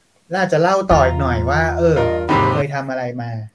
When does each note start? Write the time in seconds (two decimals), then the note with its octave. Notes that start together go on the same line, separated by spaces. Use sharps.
0.91 E2 F4 A#5
1.96 G2 F4 A#4 D#5
2.29 D#2 G#2 C3 E3 G4 A#4 B5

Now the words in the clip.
ล้วจะเล่าต่ออีกหน่อยว่า เออเคยทำอะไรมา